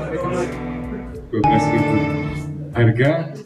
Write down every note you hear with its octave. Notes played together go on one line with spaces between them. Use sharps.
B2 D3 E3
F2 A2 D3 D#3 D4 A4 G#5